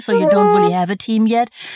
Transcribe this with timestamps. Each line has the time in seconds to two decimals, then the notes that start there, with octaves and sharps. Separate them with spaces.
0.12 A#4
0.19 D#4
0.27 D5
0.35 G#4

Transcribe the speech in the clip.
So you don't really have a team yet.